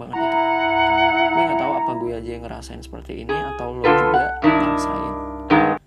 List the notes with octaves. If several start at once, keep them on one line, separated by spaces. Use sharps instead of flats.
E4 F#5 A#5
G#4
D3 F4 A4 B4
F#5
G2 D#3 D4 E4
G2 D#3 G#3 B3